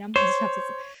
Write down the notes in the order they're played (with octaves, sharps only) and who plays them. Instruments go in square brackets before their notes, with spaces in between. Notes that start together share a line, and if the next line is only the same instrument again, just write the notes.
[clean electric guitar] C5 [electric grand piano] C#5